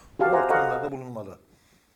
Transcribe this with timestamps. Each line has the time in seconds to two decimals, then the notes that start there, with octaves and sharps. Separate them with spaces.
0.19 F#4 G4 F5 A5
0.32 C5 D#5 E5 F#5 G#5 A#5
0.50 A4 D#5 F5 F#5 A#5 C#6